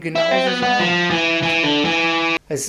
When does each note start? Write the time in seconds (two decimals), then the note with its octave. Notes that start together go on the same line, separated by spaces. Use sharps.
0.15 E4
0.31 C4
0.47 B3
0.62 B3
0.79 F3
1.10 E3
1.43 E3
1.63 D3
1.85 E3